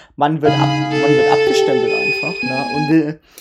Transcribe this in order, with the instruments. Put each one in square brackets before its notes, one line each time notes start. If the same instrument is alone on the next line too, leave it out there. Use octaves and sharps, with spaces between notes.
[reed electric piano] C#3 D#4 F5 [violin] G#4 B5
[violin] A4
[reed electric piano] G4
[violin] D#7
[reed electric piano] B3 [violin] G#5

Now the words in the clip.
Man wird ab, man wird abgestempelt einfach, ne? Und will,